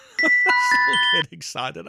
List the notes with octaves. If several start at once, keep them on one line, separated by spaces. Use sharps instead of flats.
B6
B5 F#6
A6
G7